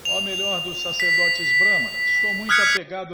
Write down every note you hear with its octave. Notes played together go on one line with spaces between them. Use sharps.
F7
B6
D#6 F6 F#6 G#6 B6 C#7